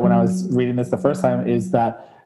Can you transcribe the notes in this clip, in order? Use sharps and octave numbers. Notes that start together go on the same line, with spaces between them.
F#3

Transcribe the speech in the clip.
when I was reading this the first time is that